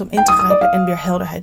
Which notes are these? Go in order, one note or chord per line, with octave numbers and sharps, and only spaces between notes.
G5
D#6
D#6
D5
F5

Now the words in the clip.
om in te grijpen en weer helderheid